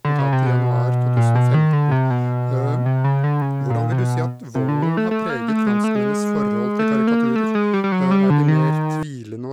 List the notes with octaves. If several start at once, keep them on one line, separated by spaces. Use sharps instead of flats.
D3
C#3
C3
B2
A#2
B2
D#3
D3
C3
B2
C3
C#3
D3
C#3
A#2
C3
B2
C3
D3
E3
A3
A3
A#3
A3
G#3
A3
G#3
A3
A#3
A3
G#3
G3
G3
F#3
G3
D3
D#3